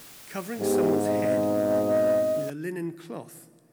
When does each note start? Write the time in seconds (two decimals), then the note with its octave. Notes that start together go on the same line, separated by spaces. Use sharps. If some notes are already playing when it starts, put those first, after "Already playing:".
0.60 G#2 B3 G4
1.06 B2 C4 D#5